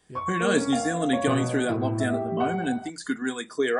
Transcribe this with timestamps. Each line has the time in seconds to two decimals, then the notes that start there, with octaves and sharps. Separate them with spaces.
0.15 C#6
0.40 A#3
0.56 C#4
0.73 F5
1.13 C#5
1.27 B2
1.69 A2
2.00 E5
2.13 G4
2.40 F#5
2.64 F#5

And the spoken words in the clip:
Yep. Who knows? New Zealand are going through that lockdown at the moment, and things could really clear